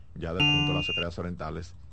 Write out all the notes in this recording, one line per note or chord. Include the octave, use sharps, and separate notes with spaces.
D3 D#7 F7